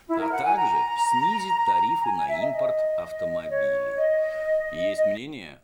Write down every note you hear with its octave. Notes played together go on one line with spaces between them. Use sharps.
E4
A#4
F#5
G#5
A#5
G#5
G#5
E5
D#5
D#5
C#5
D#5
D#5